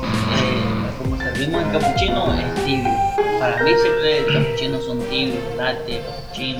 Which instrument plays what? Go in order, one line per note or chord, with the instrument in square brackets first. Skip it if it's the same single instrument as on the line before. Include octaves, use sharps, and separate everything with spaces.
[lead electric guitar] C2 A2
[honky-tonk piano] A6
G#2
F5
B2
E2
G4
G5
G#4
[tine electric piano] A#4 G6 A#6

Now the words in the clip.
eh, como servimos el capuchino es tibio. Para mí siempre el capuchino son tibios, latte, capuchino,